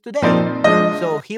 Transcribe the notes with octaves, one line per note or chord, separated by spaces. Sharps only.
A#2 F3 C4 D#4 D5
F3 G#3 D4 D#5